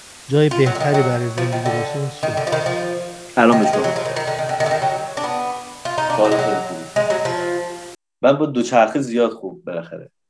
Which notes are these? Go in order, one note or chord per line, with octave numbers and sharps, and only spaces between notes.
F4
F#3
D3
D#3
F#3
F3
D#3
D3
D#3
D3
F3
D#3
F3
D#3
F3
G#3
F#3
F3
D#3
D#3
D3
D#3
D3
D#3
D3
D#3
F#3
D4
B3
F4
D#4
D4
F#3
G#3
F#3
G#3
F#3
F3